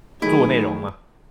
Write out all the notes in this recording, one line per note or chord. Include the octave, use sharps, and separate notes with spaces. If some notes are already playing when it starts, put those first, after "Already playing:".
D#3 F#3 A3 D#4 E4 G#4